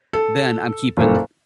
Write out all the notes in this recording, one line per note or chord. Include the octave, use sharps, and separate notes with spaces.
A4
F#1 A#2 A4